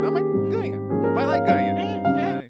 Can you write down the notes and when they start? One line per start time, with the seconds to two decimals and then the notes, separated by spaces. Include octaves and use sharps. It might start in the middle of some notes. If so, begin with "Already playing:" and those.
Already playing: D#3 A#3 C#4 G4 G#4
0.13 G4
0.32 G#2 G3 C4
0.89 G#2 F3 A#3 C#4 G#4
1.04 A#4
1.18 C#5
1.32 F5
1.47 G2 G3 C4 D#4 F5
2.05 C#3 G3 C4 D#4 F5